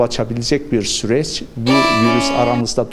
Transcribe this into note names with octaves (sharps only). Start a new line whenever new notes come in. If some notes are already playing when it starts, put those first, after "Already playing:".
E4 D5
C#4